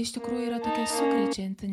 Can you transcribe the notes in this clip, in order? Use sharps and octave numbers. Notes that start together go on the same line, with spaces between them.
A#3
D#4 A5
A#3 C#4